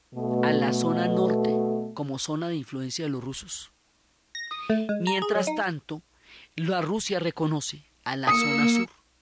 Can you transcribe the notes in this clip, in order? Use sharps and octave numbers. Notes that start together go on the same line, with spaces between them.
B2 A3
A#6
D#6
A3
G#3
A#5
G#4
F#3
D#4
A#3 D#6 E6 C#7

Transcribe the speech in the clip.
a la zona norte como zona de influencia de los rusos. Mientras tanto, la Rusia reconoce a la zona sur